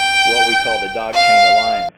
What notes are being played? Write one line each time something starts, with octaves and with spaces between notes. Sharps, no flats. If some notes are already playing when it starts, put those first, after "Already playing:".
Already playing: G5
F5